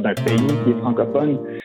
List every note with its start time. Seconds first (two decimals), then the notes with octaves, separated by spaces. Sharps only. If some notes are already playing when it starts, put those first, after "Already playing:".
0.16 C3 A3
0.28 A#2
0.38 A2 D#4
0.49 A#2
0.61 A2
0.84 A#4
1.07 G3
1.28 D4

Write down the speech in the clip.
d'un pays qui est francophone